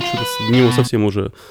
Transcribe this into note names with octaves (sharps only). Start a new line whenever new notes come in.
F4 F5
B4
B2